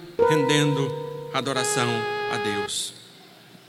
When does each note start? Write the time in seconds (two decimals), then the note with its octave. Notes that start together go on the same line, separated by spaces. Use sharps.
0.19 A#4 B4
1.56 G#4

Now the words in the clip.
rendendo adoração a Deus.